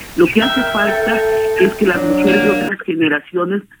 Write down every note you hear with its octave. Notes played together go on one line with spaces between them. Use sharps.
A#4 E5 G5
A4 G5
F#3 D4
A#3